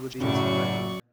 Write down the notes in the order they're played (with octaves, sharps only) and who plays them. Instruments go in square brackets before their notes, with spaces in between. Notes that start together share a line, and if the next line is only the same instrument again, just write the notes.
[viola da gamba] F#2 F#3 [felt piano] A2 C#3 [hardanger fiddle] D5 C#6